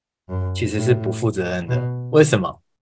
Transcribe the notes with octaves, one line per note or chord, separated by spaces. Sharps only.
F#2
A2
B2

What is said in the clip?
其实是不负责任的。为什么？